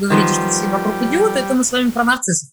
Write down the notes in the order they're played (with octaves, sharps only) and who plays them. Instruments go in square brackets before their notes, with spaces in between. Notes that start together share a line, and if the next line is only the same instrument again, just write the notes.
[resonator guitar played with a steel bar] D#3 F3 B3 [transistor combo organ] G3